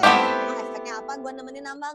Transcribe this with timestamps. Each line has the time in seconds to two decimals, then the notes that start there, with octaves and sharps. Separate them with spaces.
0.03 A3 B3 C4 E4 G4